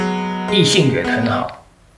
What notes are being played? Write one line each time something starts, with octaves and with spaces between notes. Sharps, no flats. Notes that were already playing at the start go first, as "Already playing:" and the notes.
Already playing: F#3 G#3 B3
G#3
B3